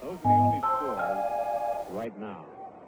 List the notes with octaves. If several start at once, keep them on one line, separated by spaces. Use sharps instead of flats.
G#2 B3 D#5 G#5
C5 G5 A5 C6 E6
D5 F5 G5 G#5 F6